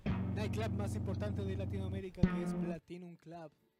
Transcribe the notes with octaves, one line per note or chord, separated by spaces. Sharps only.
F#2 A#2 F#3 G3
F3 F#3 A3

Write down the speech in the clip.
nightclub más importante de Latinoamérica que es Platinum Club.